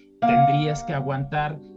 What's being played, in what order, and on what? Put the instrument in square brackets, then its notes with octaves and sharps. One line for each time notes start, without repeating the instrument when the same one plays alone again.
[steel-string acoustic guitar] A#3 F5 F#5